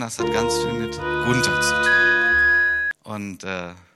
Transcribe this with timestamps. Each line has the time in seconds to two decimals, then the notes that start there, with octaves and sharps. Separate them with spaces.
0.20 D2 F4 A#4
1.00 B4 D#5
1.86 G#6